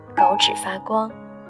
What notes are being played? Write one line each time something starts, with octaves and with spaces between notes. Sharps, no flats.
D#4 G#5 A#5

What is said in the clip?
稿纸发光，